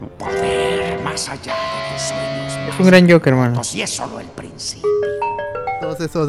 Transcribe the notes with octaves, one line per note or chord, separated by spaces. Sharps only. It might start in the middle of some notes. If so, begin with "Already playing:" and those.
F3 G4 B4 D#5 F5
C#3 E5 C6
G#4
D5
A#5
D5
B4
G5
C5